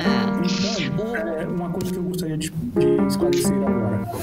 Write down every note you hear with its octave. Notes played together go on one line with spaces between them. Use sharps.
G3 A#3
F3 G#3
G3
F3
G3
G3 A#3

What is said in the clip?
É. Então, O- é, uma coisa que eu gostaria de, de esclarecer agora.